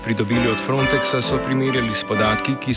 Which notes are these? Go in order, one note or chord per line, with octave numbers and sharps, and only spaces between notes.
E3 G3 D4 C5
G3 C4 D5
E3 A3 C4
G3 D4 D5
G3 B3 D4 D5